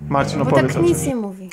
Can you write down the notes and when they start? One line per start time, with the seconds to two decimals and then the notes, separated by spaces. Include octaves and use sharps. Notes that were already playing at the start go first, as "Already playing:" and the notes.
Already playing: D2
0.20 G1 D3
0.33 D#3
0.47 C3 D#3
0.60 D3
0.74 F2 D#3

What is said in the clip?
Marcin opowiedz Bo tak nic nie mówi.